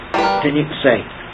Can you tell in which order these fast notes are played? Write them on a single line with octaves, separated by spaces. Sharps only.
G3 B4 A#4